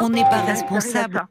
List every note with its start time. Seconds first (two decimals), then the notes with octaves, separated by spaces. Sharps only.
0.13 C4
0.20 E3
0.26 C#3
0.32 F4
0.38 F#3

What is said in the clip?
on n'est pas responsable.